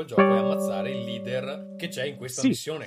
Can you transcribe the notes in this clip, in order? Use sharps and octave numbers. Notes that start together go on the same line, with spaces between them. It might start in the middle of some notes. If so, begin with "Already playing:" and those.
G3 C#5 D5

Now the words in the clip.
del gioco è ammazzare il leader che c'è in questa Sì, missione.